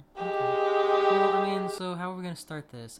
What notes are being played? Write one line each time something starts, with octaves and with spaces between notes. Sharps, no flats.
G#3 G4